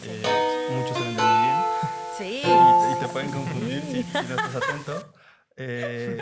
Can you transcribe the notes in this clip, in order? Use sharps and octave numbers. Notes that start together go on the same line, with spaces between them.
B3 D#4
F4
F4 A4 B4
F3 F4 C5